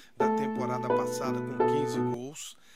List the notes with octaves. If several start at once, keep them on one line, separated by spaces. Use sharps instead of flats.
A3 A4
B2
B2 B4
B2
B2 A4
B2